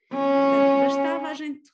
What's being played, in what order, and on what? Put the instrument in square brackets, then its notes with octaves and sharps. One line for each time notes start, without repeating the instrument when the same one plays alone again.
[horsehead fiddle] C#4